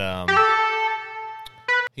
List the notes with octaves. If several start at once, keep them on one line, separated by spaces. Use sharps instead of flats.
G4
A4
B4